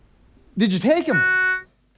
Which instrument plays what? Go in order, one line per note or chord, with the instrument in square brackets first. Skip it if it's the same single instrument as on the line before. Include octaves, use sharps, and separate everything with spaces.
[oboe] F#4